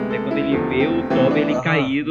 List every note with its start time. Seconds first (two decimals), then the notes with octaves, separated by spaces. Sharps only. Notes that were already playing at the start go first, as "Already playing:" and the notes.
Already playing: D2 C3 G#3 B3
0.10 A4
0.31 E4
0.51 F1 E2 D3 F3 A3
0.80 C4
1.10 A1 A2 E3 B3 C4
1.31 D4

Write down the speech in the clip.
É quando ele vê o Toby ele Aham, caído.